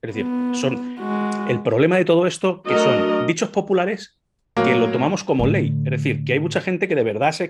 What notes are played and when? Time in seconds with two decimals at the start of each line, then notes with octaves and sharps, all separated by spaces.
0.13 B3
1.00 G#3 F#4
2.70 F#3 A3 D4 F#4 A#4 D#5
4.57 A2 F#3 A#3
5.39 A2 D3